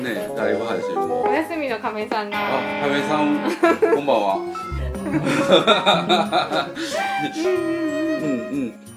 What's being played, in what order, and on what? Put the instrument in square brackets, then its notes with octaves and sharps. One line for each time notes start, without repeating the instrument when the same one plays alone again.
[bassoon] G#3
C#3
G2
A#2
B4
G4
B3
G#4
[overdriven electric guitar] G#3 D4
[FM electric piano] F4
E6
C#2
G3
D3
C#5
A#5
F3
G#3
[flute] G5
[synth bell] F#4 [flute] D#5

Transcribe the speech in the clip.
ねライブ配信も。お休みの亀井さんが。あ亀井さん こんばんは。うんうんううんんうん。